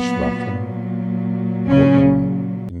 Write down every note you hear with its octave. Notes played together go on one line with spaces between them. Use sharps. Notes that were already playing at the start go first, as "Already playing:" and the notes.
Already playing: A#2 F#3 B3
C#3 C#4